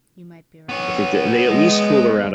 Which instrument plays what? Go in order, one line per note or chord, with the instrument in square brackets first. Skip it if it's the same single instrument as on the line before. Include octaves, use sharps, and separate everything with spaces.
[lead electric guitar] B3 C#5
[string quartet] G#3